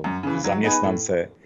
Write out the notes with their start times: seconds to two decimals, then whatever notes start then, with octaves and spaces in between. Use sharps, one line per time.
0.04 F#2
0.23 C#3 E3
0.44 F#3
0.63 B3 D#4 G#4 B4
0.83 A2